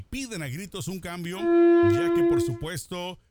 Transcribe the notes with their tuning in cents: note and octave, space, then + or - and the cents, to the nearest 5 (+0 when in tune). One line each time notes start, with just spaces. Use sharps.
F4 -40